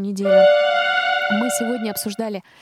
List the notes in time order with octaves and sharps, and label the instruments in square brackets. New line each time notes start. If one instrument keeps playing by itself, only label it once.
[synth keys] D5 [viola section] F5 F#5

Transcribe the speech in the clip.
неделю. Мы сегодня обсуждали